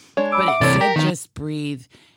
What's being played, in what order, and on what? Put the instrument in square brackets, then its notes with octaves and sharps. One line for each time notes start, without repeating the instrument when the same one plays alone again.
[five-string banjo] G#3 D4 C#5
[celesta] B5 E6 [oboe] D6
[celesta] E5 [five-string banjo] F#5
[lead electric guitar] C3 E3 [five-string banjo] D4 A4 C#5 [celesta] A6
[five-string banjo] G4 [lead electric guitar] A#4 [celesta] B6
[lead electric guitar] D#3 [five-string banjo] B3 A#5